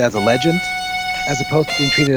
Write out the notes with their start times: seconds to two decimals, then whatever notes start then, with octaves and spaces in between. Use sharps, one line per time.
0.15 F#5
1.67 F5